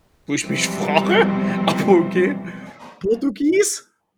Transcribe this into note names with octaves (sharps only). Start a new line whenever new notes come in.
B2 E3 F3 G3 G#3 C4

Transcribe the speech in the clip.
wo ich mich frage, aber okay, Portugies